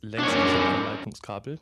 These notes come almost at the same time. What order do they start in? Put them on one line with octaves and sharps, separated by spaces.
D4 C#5 A#4 C#4